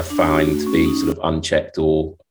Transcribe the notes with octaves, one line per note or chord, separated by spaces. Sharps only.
D4
F#4
A3
C#4
D#4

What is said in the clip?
find to be sort of unchecked or